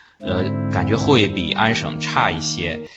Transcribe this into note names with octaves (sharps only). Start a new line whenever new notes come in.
G#2 D3 C4 E4
G3
D#3 A#3